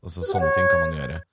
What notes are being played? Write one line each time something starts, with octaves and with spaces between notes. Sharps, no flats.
B4
G4
F#5
C#5